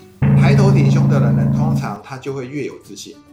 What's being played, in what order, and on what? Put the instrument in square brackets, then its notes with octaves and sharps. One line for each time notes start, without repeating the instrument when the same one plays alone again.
[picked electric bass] C#3 G3 A3